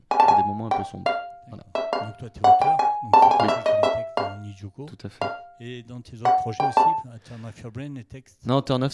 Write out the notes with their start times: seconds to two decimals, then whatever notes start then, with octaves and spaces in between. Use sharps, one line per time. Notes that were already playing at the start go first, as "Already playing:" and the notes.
0.11 G#5
0.20 A5
0.28 G#5
0.71 G5
1.06 F5
1.75 E5
1.93 F5
2.44 F#5
2.61 G5
2.79 G#5
3.13 A5
3.22 G5
3.31 G#5
3.40 F5
3.48 E5
3.66 D#5
3.83 E5
4.17 F5
5.21 F5
6.25 F#5
6.60 G5
6.77 A5